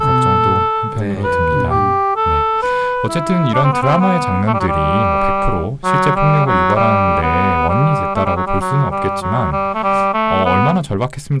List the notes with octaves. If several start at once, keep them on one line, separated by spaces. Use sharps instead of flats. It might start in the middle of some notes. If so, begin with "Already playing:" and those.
Already playing: A4
B4
G4
A4
B4
E4
D4
C4
B3
C4
B3
A3
G3
F#3
G3
F#3
G3
F#3
G3
B3
G3
A3
G3
F#3
G3
F#3
G3
F#3
G3
A3
G3
A3
B3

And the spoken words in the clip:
걱정도 음. 한편으로 네. 듭니다. 음. 네. 어쨌든 이런 드라마의 장면들이 뭐100% 실제 폭력을 유발하는데 원인이 됐다라고 볼 수는 없겠지만 어, 얼마나 절박했으면